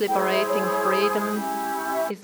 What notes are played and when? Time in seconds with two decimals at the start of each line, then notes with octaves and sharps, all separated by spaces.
0.06 E4 G#4 C5 G5
0.27 E5
0.48 C#5
1.29 C#4 E4 G4
1.90 E5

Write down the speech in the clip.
liberating freedom is